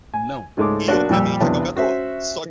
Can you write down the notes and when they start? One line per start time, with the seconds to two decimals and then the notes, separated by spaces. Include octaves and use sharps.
0.14 G#5
0.57 C#2 G#2 G#3 A3 D6
0.88 B1 A#3 D4 F#4
1.09 F2 A#2 G3 E6
1.40 B1 E2 C3 B3 D4 A5
1.75 C#4 F#4 C5 E5